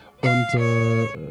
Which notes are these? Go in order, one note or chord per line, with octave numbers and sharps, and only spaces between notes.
F5
C#5